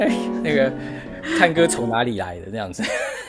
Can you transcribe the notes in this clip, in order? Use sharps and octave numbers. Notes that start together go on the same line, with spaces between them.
G3 A#3 B3 C#4 F#4 G#4
A3 B3
C3 D4
F#2
A3 D#4 F4 F#4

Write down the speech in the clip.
那个探戈从哪里来的那样子？